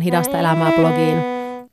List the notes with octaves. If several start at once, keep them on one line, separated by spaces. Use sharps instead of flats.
B3
C#4
E4
E4
B3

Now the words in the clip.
hidasta elämää blogiin–